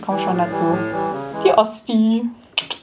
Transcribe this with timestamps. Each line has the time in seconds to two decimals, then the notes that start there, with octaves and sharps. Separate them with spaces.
0.10 E3 G3
0.31 A2
0.50 E3 G3
0.71 A2
0.91 E3 G3
1.12 C#3
1.32 E3 G#3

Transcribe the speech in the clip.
kommen schon dazu. Die Osti.